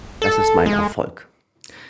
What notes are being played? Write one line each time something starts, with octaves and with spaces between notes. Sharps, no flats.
A4
G#3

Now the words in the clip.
das ist mein Erfolg?